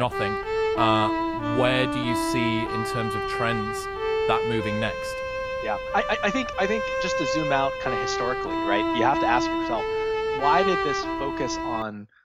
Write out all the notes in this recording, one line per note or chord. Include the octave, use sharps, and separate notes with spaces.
G4
A4
E4
D4
E4
G4
A4
C5
D5
C5
G4
E4
E4
A4
G4
E4